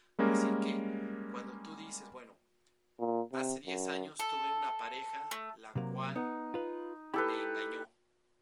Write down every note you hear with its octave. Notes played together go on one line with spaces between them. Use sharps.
G3 G#3 A#3 C#4 A#4
A#2
C3
F#2
A4
A3
C3 F#3 A#3
B3 D#4
F4 B4
E4 G4 A4 B4 B5